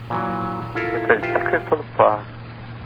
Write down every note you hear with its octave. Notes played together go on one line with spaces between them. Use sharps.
A#2 E3 F#3
E4 F4 A4 A#4
F4 G4 B4 E5 G5